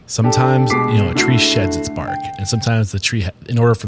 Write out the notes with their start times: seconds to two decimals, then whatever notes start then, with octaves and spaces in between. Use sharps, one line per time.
0.24 D4 G4 A4
0.70 B2 G#3 F#4 D6 B6 C7
1.15 D3 A3 E4 F#4 C7
2.07 G5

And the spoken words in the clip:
Sometimes you know a tree sheds its bark, and sometimes the tree, in order for